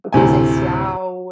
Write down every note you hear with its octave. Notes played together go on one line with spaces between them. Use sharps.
D2 A2 C3 G#5